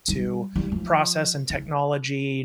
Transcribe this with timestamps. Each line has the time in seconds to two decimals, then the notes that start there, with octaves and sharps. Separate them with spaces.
0.08 G3
0.56 G3
0.72 F3
1.50 C#3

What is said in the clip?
to process and technology